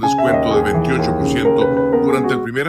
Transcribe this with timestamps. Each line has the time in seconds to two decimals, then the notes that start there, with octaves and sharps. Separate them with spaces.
0.02 C#3 G#5
0.18 E5
0.26 D#2
0.34 D#5
0.51 D#2 G#4
0.74 E3
0.98 D#2
1.21 C#3
1.45 D#2 A#4
1.61 B4
1.69 C#3
1.77 B4
1.93 B3 A#4
2.09 G#4
2.16 G#3
2.24 F#4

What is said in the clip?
descuento de 28% durante el primer